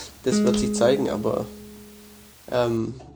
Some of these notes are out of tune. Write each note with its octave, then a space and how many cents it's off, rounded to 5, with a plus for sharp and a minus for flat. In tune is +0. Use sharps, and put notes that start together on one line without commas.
G#3 +10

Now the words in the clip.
das wird sich zeigen, aber ähm,